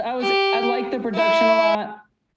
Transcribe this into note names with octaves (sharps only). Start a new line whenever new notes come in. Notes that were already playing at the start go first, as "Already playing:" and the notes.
G4
E4